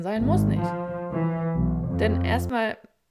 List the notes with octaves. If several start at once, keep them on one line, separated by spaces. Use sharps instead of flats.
G#1
F3
E3
B1
F2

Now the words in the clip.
sein, muss nicht. Denn erstmal